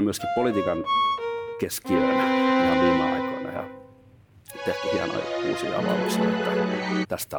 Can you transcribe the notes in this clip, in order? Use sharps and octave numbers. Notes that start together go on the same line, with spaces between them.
F5
C#5
C#6
A#4
C4 B4
B4 C#5 G#5
F4 D#5
F#3 A3 G#4 A4 B4 F#6
F#3 D#4 G4 D#5 B6 C#7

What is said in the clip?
myöskin politiikan keskiöön ihan viime aikoina ja tehty hienoja uusia avauksia, että tästä